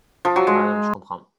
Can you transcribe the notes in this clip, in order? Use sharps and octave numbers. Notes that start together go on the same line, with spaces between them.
F3
F#3
G#3